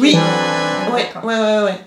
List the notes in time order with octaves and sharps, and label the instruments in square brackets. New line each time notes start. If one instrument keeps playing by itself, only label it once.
[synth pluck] E3 [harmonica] C4 D4 B4 [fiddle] A4 G#5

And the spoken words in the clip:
Oui. et dans... Ouais, ouais, ouais, ouais.